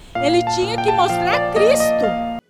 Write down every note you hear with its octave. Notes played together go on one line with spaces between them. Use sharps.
A#2 F5
A5
A#2
G5
A5
G5
F3 F5
D5
A#3 D#5
D#5
A#3 F5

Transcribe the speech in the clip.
ele tinha que mostrar Cristo.